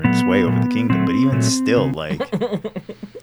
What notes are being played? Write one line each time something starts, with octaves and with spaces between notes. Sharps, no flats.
A#2 F#3 A3 B3
A#2 F#3 A3
A#2 F#3 A3 C4
A#2 F#3 A3
C#3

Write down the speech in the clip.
and sway over the kingdom. But even still, like,